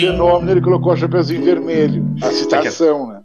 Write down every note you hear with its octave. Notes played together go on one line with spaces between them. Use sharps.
C2 F#4 C5 D5 E5
C3 E3 B3
C4 C#4 E4 G4 G#4
D3 G3 A3 A#3 D4
D4 E4 F#4 G#4 B4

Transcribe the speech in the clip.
Fenômeno ele colocou a Chapeuzinho Vermelho. A citação, né?